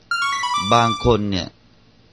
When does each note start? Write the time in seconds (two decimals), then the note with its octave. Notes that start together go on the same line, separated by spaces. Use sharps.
0.11 F6
0.22 C#6
0.32 B6
0.43 B5
0.54 D6